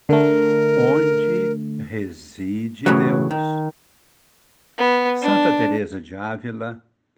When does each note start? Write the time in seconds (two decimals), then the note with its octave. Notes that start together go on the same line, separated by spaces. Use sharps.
0.09 D3 A3 A#4
2.86 F#2 A2 C#3 E3 F#3
3.31 D#3
4.78 B3
5.22 D4